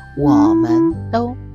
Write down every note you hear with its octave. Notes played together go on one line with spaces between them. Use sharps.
D4
E4
E4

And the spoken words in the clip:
我们都